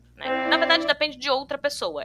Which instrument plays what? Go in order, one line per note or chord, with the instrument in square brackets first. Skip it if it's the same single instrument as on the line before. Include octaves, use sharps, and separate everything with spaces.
[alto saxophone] C4 [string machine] E4 D5